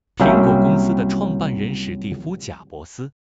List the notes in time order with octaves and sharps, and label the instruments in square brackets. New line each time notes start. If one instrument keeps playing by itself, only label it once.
[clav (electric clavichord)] C2 F#3 A#3 C#4 E5 G5